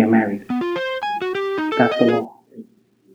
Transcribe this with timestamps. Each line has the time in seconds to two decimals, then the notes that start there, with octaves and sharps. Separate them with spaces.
0.50 B3
0.61 F4
0.76 C5
1.03 G#5
1.22 F#4
1.35 G4
1.58 D#4
1.72 A4
1.91 D#5
2.08 G#4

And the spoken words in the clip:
get married. That's the law.